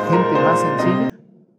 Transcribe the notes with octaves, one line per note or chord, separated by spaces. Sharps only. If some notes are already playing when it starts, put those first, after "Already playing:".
Already playing: A#2 G#3 D#4 C5
A#4
A#2 G#3 D#4 C5
C3 G3 C4 D#4 D#5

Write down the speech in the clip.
gente más sencilla